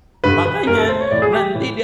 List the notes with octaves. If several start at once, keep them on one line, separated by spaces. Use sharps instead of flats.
G2 D3 B4
B4
G2 D3 A#4
A4
C5
C#5
A2 E3 D5
G#4
G4
A2 E3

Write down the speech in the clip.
Makanya nanti di